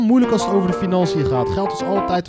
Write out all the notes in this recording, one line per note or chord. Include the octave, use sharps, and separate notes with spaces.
A#3 F4
C5 F5 A5 C6
G4
A#4 D5
E4
G3 G4 D5 G5
G3 G4
D5 A5 C6
F4
A4 D5 G5 C6
C4 A#4
E4 F5 C6